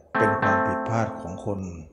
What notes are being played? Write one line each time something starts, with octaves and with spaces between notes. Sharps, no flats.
A3 C4
A3 C4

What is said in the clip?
เป็นความผิดพลาดของคน